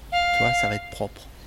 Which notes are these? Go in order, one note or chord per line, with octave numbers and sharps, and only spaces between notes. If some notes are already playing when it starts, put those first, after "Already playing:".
F5